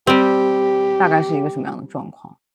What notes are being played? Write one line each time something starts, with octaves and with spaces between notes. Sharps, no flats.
G3 C4 G4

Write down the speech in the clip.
大概是一个什么样的状况？